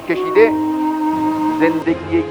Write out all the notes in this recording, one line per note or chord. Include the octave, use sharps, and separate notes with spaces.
F#4
D#4